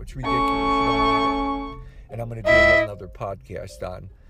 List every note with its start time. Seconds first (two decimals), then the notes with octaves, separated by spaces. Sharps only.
0.23 A3 C#4 C#6
2.46 C#2 E4 D#5 E5